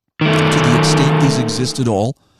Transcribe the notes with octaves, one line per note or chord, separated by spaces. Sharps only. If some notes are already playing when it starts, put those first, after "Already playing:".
D#3 A3